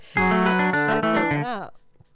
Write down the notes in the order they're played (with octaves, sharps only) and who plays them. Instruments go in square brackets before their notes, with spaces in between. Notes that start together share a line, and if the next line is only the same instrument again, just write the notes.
[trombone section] F#3 [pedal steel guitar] G#4
[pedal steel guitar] A3
B4
D4
[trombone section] D3 [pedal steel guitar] D4
[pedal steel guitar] A3
[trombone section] E3 [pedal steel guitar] A3
[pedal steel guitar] D4
D3